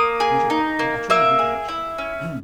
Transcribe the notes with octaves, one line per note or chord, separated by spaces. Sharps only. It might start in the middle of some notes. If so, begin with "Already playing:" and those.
Already playing: A#3 D#6
G#4
D#4
A#3
A#3 E5
G#4
E4
C#4